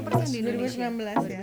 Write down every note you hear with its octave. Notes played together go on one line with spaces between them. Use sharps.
B2 A#3 E4 B4
E3 A#3 C#4